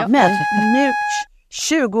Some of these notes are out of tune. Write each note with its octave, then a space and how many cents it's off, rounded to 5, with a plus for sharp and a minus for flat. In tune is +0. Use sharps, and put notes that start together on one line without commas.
G#5 +5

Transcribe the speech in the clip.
ja. Men nu, 20